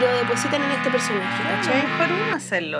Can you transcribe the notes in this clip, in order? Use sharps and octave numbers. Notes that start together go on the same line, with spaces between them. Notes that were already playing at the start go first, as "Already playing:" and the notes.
Already playing: A#2 G3 B3
E3 G#3 B3
A#2 G3 A#3 C#4
D#3 G#3 C4 F4 A4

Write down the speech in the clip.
lo depositan en este personaje, Claro, ¿cachai? mejor uno hacerlo.